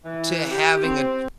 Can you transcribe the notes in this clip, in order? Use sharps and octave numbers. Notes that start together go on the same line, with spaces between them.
E3
G4
C4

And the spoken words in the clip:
to having a